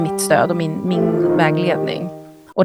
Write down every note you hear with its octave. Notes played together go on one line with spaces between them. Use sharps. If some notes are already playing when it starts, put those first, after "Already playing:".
Already playing: G3 G4
G4
A3 A4
F3 F4
F4
D#3 D#4
G4